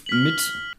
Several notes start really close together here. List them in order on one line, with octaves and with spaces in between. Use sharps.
F#7 B6 F6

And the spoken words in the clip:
mit